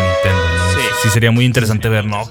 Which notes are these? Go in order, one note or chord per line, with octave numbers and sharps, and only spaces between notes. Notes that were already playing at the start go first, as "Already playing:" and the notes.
Already playing: C#5 E5
B4 D#5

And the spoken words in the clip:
Nintendo, ¿no? Sí. Sí. sería muy interesante ver, ¿no?